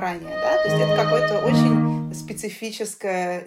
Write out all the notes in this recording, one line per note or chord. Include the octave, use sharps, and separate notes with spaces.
D#5
D#3 G#3
D#3 A#3